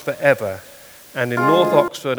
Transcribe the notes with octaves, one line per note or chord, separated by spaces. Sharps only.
D2 G#3 F4 G#4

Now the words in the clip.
forever. And in North Oxford